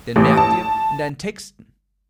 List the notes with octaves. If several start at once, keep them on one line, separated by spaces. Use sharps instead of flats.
A1
A5